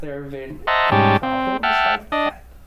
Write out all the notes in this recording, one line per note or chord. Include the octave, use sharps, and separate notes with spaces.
C5 D#5 E5 F#5 A5 A#5
G#2 G3 C#4 G4 A5
C4
E5 F#5 G5 A5 F6
D4 D#5